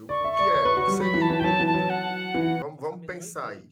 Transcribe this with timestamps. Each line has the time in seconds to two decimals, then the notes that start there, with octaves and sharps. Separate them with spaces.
0.09 D5 C#6
0.24 E5
0.32 C#6
0.39 D5
0.54 C#5
0.65 B4
0.77 F#4
0.87 G3
1.00 F#3 B5
1.14 E3
1.21 A5
1.30 E3
1.39 G5
1.44 F#3 A5
1.60 E3
1.67 A5
1.74 F#3
1.89 F#5
2.34 E3